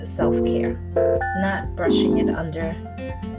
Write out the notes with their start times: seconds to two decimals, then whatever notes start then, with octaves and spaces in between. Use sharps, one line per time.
0.21 A#3 F4 A4 B4
0.96 F4 A4 A#4 C5 E5
1.21 G5 F#6 A6
1.85 G#3 A#3 C4 D#4 F#4 G#4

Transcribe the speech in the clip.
self care, not brushing it under